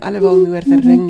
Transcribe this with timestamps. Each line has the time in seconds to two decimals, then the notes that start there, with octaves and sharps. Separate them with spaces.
0.20 G4
0.30 F#4
0.66 C#4
0.83 B3